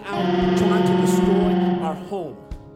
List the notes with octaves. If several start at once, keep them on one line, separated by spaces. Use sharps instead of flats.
F#3 F4